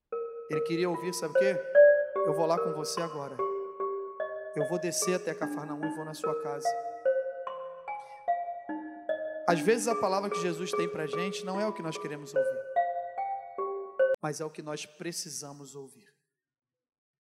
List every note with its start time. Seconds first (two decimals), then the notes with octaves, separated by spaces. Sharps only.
0.12 A#4
0.53 A#4
0.94 F4
1.35 C5
1.75 D5
2.16 G4
2.57 A#4
2.97 C6
3.39 G4
3.80 G4
4.20 D#5
4.60 D#5
5.02 G#4
5.42 D4
5.83 D#4
6.24 A#4
6.65 F5
7.05 C5
7.47 C6
7.88 G#5
8.28 F5
8.69 D#4
9.09 D#5
9.50 D4
9.91 G#4
10.31 G#4
10.73 G#4
11.13 G#4
11.55 F4
11.95 G#4
12.36 C5
12.76 F5
13.18 G5
13.58 G4
13.99 C5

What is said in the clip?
Ele queria ouvir, sabe o quê? Eu vou lá com você agora. Eu vou descer até Cafarnaum e vou na sua casa. Às vezes a palavra que Jesus tem para a gente não é o que nós queremos ouvir, mas é o que nós precisamos ouvir.